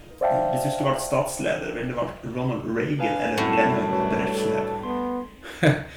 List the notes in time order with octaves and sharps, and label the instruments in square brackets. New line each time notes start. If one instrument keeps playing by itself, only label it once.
[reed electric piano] C5 D5 E5 F5 G5 A5
[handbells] D4 B4 G#5 [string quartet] F5
[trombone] F#2 [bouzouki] A2 [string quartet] G3 A3 D4 [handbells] C4 F#5 C#6
[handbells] F#4 B4 C#5
[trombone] A4
[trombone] B3 [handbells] C6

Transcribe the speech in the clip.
Hvis du skulle valgt statsleder, ville du valgt Ronald Reagan eller Leonard Brezjnev?